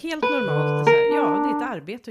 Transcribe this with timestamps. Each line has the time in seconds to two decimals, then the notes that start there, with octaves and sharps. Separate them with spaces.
0.22 B4
0.41 D3
0.87 A#4
1.05 D4